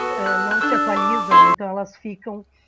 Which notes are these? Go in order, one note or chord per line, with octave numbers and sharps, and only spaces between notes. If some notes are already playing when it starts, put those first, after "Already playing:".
Already playing: B3 F#4 A4
F#6
F#6
D4 A4 E6
D6
A3 C4 E4 C6